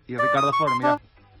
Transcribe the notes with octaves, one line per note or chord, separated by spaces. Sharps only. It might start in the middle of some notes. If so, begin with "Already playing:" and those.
D5
D#6
C#6
C6
D4